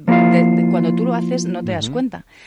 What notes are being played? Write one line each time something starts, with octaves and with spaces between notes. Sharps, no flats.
F3 A#3 E4 F4 F5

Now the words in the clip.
de, de, cuando tú lo haces no te uh -huh. das cuenta,